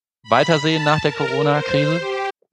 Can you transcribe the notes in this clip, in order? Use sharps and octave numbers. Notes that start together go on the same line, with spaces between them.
B5
A5
A#4
C5
G4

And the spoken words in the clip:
weitersehen nach der Corona-Krise?